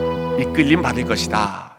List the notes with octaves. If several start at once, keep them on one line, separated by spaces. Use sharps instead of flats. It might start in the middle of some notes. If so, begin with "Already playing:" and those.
Already playing: E2 B4
E2
E2
E2 B4
F3
F3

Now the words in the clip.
이끌림 받을 것이다.